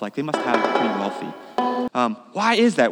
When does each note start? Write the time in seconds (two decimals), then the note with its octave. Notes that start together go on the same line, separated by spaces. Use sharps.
0.34 E4
0.54 E4
0.64 E4
0.75 C#4
1.58 B3